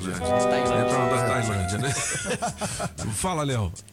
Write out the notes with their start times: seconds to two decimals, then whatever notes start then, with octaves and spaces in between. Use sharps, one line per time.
0.21 B2 G3 B3 D#5
0.58 D#5
0.95 E5
1.33 F5